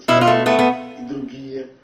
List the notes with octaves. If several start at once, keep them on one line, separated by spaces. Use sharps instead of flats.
B2 E4
F4
A3
A3 B3
B3